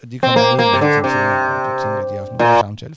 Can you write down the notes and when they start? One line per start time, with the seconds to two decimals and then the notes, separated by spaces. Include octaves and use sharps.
0.23 C4
0.36 A#3
0.59 A#3
0.73 C3
0.81 D3
1.04 C3
2.39 A#2